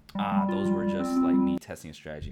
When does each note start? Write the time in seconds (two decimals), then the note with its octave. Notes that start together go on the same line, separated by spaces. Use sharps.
0.15 G3
0.32 G3
0.49 F4
0.65 G3
0.82 G3
1.00 C4
1.16 C4
1.33 G3